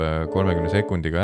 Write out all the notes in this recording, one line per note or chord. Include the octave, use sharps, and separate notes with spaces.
A3 C#4 D4 G#4 A4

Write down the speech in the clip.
äh, kolmekümne sekundiga